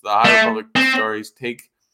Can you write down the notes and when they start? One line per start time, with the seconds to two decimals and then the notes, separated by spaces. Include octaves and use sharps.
0.25 A3
0.76 C4